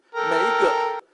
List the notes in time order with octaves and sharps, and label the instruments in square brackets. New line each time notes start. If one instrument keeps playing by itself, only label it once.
[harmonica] A4 A#4 G5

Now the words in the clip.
每一个